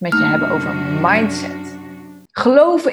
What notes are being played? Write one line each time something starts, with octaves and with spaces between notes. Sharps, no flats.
F#2 C3 A3 A#3 D4 D#4 F#4 F6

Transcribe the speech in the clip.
met je hebben over mindset. Geloven